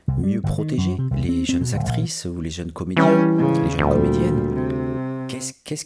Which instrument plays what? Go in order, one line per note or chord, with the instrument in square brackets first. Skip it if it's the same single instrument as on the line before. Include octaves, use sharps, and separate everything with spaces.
[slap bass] C2
G3
G1
D#3
F#2
C3
C2
C4
C4
B2
D1
A#1
[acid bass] E3 [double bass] G3 C#4
[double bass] G#2 C#3
[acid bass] D2 [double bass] A#2 G3
[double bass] C3